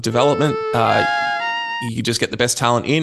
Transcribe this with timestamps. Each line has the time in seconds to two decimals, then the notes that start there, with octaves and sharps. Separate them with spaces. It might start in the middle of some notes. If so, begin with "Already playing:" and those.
0.12 A4
0.87 F5 G#5
1.42 A#5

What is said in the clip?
development. Uh, you just get the best talent in.